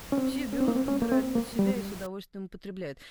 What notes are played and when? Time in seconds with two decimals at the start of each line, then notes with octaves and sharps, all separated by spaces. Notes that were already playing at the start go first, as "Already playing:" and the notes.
0.12 C#4
0.18 C4
0.53 C#4
0.61 C4
0.68 A#3
0.76 C4
0.88 C#4
1.02 A#3
1.12 C4
1.35 A#3
1.59 G3